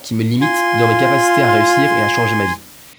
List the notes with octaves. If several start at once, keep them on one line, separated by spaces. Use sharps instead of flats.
F4 G#5 C6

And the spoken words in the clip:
qui me limite dans mes capacités à réussir et à changer ma vie?